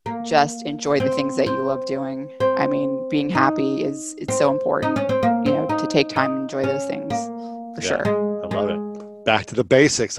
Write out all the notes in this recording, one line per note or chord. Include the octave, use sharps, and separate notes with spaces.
A#3
C4
C4
C4
D#4
C4
D#4
C#4
C4
A#3
C4
D#4
D#4
C#4
A#3
G#3
G#3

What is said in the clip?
just enjoy the things that you love doing. I mean, being happy is it's so important, you know, to take time and enjoy those things for yeah, sure. I love it. Back to the basics.